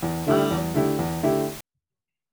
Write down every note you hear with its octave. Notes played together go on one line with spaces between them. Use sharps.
E2
D3 A3 E4 G4
E2
D3 A3 E4 G4
E2
D3 A3 E4 G4